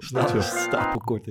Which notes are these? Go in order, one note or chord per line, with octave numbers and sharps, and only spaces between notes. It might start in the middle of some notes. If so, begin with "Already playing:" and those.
A#2 F3 B3
G5
F4 F5
C4 D#4 B4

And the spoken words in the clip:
Dat. Stapelkorting.